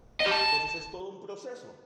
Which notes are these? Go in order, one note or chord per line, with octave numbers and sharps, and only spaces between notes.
D#5
G4
A5